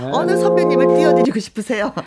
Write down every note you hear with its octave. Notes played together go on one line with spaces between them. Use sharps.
F3 A#3 F4 G#4 C5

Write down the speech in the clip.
어느 선배님을 띄워드리고 싶으세요?